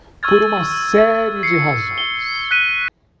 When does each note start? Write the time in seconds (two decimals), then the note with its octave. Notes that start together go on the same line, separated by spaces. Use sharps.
0.23 C#6 E6 F6 G#6 A6
1.43 C7 C#7
1.98 G7
2.51 F#6 B6 D#7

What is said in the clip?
por uma série de razões.